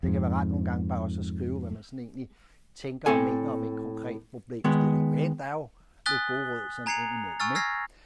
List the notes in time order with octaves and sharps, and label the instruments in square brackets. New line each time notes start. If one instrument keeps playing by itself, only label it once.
[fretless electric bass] F2 G#2
[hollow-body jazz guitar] A2 C4 A4 G#5
D#3 G#3 B3
[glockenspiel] G#5 D#6 F#6 A6 B6 G7
G#5 A#5 G#6 C7 C#7 F7
G#5 C#6 E6 F6 A6
E6 F6 G#6 A#6 C7